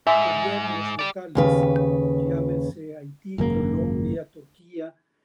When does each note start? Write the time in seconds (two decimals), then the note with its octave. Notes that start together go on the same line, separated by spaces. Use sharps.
0.07 G#2 E5 G#5 C6
0.99 G4 D5
1.35 D#2 C#3 B4
3.38 G#1 F#2 C#3 A#3